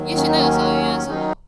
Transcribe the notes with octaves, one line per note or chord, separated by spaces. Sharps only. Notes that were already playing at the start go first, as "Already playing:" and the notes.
Already playing: D#2 D#3 F#3
C#4
D#4
C#4
D#3 F#3 D#4